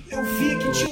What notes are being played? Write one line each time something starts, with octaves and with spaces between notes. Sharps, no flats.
A3 C5
E3
C3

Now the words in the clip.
eu via que tinha